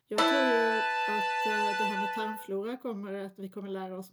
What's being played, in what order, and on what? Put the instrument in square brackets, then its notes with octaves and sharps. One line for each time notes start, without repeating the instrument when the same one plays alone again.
[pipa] E4 [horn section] B4 A5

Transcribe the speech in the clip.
Jag tror ju att eh, det här med tarmflora kommer att vi kommer lära oss